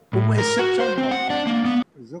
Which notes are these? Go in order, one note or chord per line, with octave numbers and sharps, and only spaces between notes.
A2
A#4
F#4
C5
C4
F#5
D4
A#3
B3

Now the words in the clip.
como excepcional. Prisão